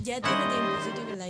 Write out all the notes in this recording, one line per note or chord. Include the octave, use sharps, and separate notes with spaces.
D#3 G3 C#4 E4 C5 D#5 F#5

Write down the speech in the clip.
ya tiene tiempecito que la